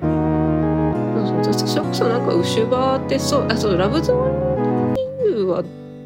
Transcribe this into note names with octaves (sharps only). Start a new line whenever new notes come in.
D#2 D#3 A#3 D#4 F4
F#4
F#4
F4
G#4
G#4
B2 G#3 D#4 F4
F4
F#4
G#4
F#4
F#4
B2 F#3 C#4 F4
F#4
G#4
B4
F2 C#3 G#3 B3 D#4
C#5
D#5
D#2 C#3 G#3 D#5
C#5
B4
F#4
F4
F#4
B2 G#3 B3 D#4 G#4
F#4